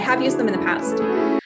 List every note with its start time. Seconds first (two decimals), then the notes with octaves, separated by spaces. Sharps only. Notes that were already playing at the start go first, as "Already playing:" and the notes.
Already playing: C#3
0.09 A3 E4 G#4
0.24 E3 D4 F#4
0.40 C#4
0.55 A3 E4
0.71 C#4
0.83 B4
0.86 A3
0.92 A4
1.00 A3 G#4
1.09 F#4
1.17 C#4 E4